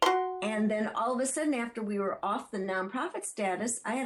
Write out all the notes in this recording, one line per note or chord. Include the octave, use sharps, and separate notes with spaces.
F#4 C6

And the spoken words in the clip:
And then all of a sudden, after we were off the nonprofit status, I had